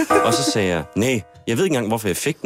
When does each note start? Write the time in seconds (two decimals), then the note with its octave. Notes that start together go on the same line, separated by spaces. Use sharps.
0.10 D#4 B4 F5 D6 D#6